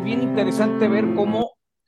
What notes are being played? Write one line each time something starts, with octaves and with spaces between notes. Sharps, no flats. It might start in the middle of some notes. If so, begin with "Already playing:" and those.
Already playing: C3 G3
C3
A3
A3
A2
F3
A2